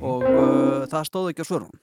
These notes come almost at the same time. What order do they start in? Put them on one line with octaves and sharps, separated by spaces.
C5 C4 A#4 E4 D4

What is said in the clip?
og uh, það stóð ekki á svörun.